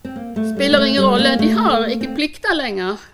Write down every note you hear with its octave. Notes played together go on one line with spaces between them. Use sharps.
C4
A#3
A3
G3
A#3
A3
G3
A#3
A3
A#3
C4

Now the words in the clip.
Spiller ingen rolle. De har ikke plikter lenger,